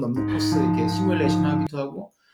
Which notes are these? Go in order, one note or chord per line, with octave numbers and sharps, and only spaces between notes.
G#2
F3
G#2
F3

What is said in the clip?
넘는 코스 이렇게 시뮬레이션 하기도 하고